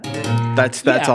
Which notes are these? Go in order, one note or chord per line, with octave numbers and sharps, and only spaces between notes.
C#3
D3
A#2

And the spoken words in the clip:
That's that's Yeah.